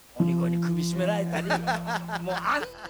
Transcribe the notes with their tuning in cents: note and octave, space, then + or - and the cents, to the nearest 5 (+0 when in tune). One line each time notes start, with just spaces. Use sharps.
F3 -35